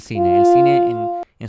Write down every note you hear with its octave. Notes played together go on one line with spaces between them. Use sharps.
F4